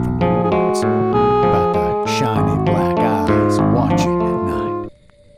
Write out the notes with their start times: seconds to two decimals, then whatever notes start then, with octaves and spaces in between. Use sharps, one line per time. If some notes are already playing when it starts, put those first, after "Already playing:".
Already playing: B1
0.21 F3 G#4
0.44 G#4
0.51 G#3 F#4
0.82 A2 F#4
1.13 B1 G#4
1.43 F3
1.74 G#3 G#4
2.05 A2 A4
2.36 G#1 G#4
2.56 F#4
2.67 F3
2.76 F4
2.97 A3 D4
3.28 G#2 F4
3.59 G#1
3.74 C#4
3.90 F3 D4
4.05 F4
4.20 A3
4.51 G#2